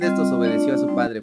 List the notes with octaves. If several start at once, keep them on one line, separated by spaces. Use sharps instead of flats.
G3 C4 F4 D#5
A3 D4 F4 D5
G3 C4 D#4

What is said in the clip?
de estos obedeció a su padre?